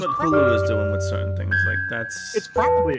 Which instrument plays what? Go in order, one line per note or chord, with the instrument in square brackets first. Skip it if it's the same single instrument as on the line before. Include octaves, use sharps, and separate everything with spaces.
[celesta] C#6 D6
[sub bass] F#2 [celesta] G4 D5 F6
[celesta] G6 G#6
[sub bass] E2 [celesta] B4 A5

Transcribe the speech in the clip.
what Hulu is doing with certain things. Like that's It's probably